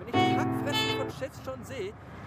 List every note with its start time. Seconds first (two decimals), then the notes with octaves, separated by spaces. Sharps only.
0.14 A2 C3 F#4
0.72 A4